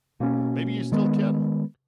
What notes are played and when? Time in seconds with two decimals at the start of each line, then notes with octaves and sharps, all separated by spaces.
0.20 B2 A#3 C#4
0.92 D#3 G#3 B3